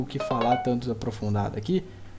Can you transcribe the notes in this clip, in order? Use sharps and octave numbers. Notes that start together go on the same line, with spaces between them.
D#5
C5
C#5
F#5